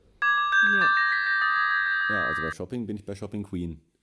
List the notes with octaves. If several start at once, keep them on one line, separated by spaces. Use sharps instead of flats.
D6 G#6
D6
G6
G6 G#6
D6 A6
D6 A#6
G6 B6
G6 A#6
D#6 A6
D#6 G#6
G6 G#6
G6
D#6
D#6
G6